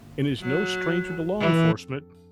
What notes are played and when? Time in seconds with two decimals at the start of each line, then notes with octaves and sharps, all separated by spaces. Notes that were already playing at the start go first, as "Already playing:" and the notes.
0.40 F#3
1.39 E3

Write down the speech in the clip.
and is no stranger to law enforcement,